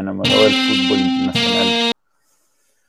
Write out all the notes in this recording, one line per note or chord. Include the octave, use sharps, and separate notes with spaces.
A#3
C4
A#3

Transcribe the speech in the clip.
enamoró del fútbol internacional.